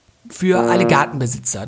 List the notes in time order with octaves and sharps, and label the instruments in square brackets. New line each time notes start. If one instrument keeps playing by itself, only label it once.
[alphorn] A#2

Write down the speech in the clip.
für alle Gartenbesitzer.